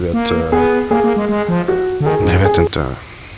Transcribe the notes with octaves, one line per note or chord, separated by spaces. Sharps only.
A#3
B3 G#4
A#3 G#4
A#3
G#3
G#3
F3
F#4
D3
D#3 G#4
G#2
F#2
G#4